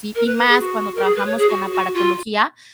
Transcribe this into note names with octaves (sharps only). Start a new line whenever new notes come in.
A#4
B4
B4
G#4
F#4
A#4
G#4
B4
C#5
G#4
F#4
F#4
F4